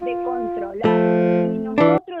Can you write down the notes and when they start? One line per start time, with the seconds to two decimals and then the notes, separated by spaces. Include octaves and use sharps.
0.01 F4
0.85 F3 A3
1.78 E3 D4